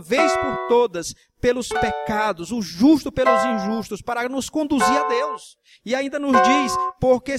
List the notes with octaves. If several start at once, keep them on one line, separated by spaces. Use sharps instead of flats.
F#4 B4 E5 B5
A4 D5 F#5
C5 E5 G5 B5
A4 C5 F#5 A5
F#4 C5 F#5 C6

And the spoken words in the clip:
vez por todas pelos pecados, o justo pelos injustos, para nos conduzir a Deus. E ainda nos diz, porque